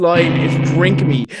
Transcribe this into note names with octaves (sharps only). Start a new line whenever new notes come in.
C#3 E3 B3 C4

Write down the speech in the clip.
line is drink me